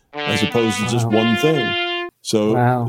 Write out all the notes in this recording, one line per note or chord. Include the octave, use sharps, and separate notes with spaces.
D3
B3
F4
F4